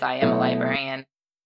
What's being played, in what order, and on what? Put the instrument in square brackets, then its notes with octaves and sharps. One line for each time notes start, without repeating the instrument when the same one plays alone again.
[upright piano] B2 F#3 A3 E4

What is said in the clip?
I am a librarian.